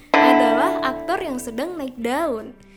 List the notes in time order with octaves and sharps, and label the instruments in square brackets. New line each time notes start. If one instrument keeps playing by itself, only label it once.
[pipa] D3 E4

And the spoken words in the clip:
adalah aktor yang sedang naik daun.